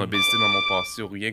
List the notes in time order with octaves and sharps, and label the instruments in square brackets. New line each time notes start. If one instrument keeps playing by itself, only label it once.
[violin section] D6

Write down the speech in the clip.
obésité dans mon passé ou rien.